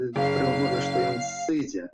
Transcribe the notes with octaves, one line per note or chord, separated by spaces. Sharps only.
F#1 F5